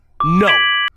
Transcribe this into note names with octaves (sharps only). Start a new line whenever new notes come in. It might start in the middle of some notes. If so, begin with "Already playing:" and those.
D6
G#6 B6 D7 F#7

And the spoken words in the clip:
no.